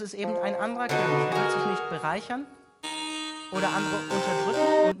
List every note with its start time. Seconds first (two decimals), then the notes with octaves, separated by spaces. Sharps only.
0.24 F3
0.89 B2 D3 D#4 F#4
1.32 F#4 G#4 A#4
2.84 D#4
3.55 D#3
4.10 C3 G4
4.53 C3 D#4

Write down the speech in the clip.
ist eben ein anderer König. Er wird sich nicht bereichern oder andere unterdrücken und